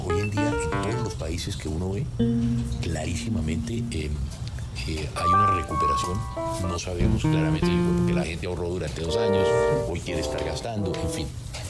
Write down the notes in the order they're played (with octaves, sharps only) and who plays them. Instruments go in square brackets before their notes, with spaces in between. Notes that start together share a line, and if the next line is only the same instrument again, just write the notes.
[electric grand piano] G#4
E7
D4
A#4
G2
A4
[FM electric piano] B2 A#3
[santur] D5
G5
D6
C#6
B5
E4
D5
[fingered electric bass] B1 A2
D#3
F3
[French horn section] D#2 A3 G4 A#4 D5
D2 C3
D#3 E3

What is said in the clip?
Hoy en día, en todos los países que uno ve, clarísimamente eh, eh, hay una recuperación. No sabemos claramente si fue porque la gente ahorró durante dos años, hoy quiere estar gastando, en fin.